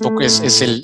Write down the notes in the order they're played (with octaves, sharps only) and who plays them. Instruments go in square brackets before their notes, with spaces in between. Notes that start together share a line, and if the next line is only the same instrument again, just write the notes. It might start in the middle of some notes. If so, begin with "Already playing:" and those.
Already playing: [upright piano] A3
A2